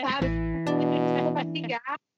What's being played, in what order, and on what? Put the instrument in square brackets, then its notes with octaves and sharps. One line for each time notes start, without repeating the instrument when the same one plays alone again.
[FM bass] A1 [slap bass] E3
[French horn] B2 [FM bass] D4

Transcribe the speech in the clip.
sabe? para brigar